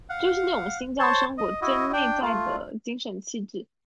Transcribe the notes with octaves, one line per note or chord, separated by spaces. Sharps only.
F5 F#5
C5 C#5 A5
D#5
E4 F#4 D#5
D4 G5
A3 F4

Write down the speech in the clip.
就是那种新教生活最内在的精神气质。